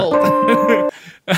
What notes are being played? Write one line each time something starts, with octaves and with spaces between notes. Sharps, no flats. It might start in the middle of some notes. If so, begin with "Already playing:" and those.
D4 C5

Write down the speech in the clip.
autres.